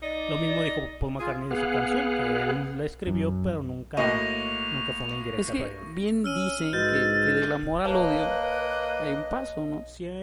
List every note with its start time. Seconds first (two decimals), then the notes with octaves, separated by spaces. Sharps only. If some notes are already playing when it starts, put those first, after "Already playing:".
0.02 D#4 D5
1.19 F4 G#4
1.51 B3 G#4 F5 F#5
3.07 F#2
3.97 A2 A#3 F#4 D#5 C#6 A#6 F7
6.24 C#4 E6 F6 D#7
6.73 G#2 F#4 B4 D#5 G6 A6
7.85 A#3 B4 C#5 D#5 F5 A5